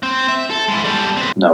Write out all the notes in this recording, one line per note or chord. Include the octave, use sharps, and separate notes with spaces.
C4
E5
A4
G#3 E4
G3 A4
C4 B4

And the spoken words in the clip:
No